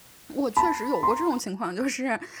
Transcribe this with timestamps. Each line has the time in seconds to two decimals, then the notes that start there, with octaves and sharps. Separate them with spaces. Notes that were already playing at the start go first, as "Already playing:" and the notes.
0.57 A5 B5
1.03 A#5 C6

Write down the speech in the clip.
我确实有过这种情况，就是